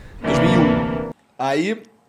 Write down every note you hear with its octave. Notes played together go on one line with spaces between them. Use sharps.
D2 C3 E3 A#3 D4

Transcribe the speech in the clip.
2001. Aí